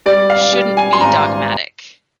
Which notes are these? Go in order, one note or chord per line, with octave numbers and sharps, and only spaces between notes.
G3 D5
F5
G3
G#5
C6
G#1 A#5